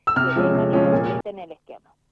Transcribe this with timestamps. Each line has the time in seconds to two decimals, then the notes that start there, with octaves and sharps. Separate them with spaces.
0.07 E6
0.16 C3 F6
0.36 F3 G#3 C#4
0.55 C3
0.73 F3 G#3 C#4
0.92 A#2